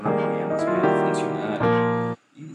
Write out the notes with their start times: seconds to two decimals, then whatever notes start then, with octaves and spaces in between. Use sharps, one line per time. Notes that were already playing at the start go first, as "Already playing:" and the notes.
0.05 D#3 G3 A#3 G#4
0.50 D#4
0.59 E4
0.67 F4
0.75 F#4
0.83 D#3 G3 A#3 G4
1.60 A#2 F3 A#3